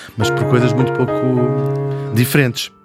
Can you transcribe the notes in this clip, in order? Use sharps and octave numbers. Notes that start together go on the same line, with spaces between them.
C#3 F4 A#4
D#4 G#4
D#4 G#4
F4 A#4
D#4 G#4
C#3 D#4 G#4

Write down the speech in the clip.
mas por coisas muito pouco diferentes.